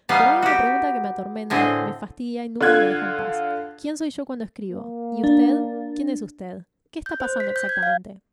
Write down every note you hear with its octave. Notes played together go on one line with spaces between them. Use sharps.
G3 B3 D#4 F5
F#4 G4
A2 D3 C4 G#4 D#5
D3 F4 F#6 G#6
A#3
D4
G6
C5
B6
G6
G#6
F5